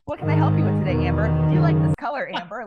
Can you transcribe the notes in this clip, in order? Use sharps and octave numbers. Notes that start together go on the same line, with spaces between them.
G#2 D#3
E2 B2 D#3
F#2 C#3